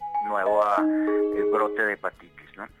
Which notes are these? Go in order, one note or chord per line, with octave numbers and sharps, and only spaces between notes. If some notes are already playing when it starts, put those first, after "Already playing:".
Already playing: G#5
G#5
D#5
D#4
G#4
G#4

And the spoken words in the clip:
nuevo eh, brote de hepatitis, ¿no?